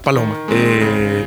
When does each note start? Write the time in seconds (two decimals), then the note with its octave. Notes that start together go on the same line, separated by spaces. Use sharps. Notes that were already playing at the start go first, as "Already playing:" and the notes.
0.15 D#3
0.48 G#3 C4
0.81 C#3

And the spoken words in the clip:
palomas. Eh,